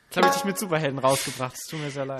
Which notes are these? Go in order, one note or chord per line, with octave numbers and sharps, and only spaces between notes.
C#4